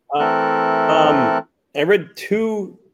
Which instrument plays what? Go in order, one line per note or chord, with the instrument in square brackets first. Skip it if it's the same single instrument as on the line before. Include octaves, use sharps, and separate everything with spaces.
[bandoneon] E3 A3 C4 A4 A#4 F#6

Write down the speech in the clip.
Uh, um, I read two